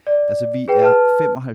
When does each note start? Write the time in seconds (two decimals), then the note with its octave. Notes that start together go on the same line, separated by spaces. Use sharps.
0.07 D5
0.68 G#4 B4 G5
0.82 B4 A5 F6